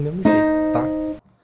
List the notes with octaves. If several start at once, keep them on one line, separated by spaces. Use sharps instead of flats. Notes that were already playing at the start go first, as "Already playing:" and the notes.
D#4 C5